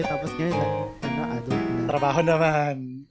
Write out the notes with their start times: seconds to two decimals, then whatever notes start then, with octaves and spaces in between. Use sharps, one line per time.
0.01 B4 C#5 F#5 G5
0.26 B3 D4 F#4
0.50 G#2 D3 D#3 C#5 D5 G#5
1.02 E3 A#3 A#4
1.50 E3 F#3 G#3 B3 E4 G4
1.97 D#4